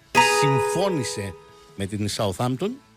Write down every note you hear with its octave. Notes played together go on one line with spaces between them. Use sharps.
G#4 B4 A#5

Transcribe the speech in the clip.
συμφώνησε με την Southampton